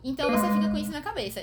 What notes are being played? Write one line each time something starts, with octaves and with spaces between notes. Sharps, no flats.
B4
A#3
G#3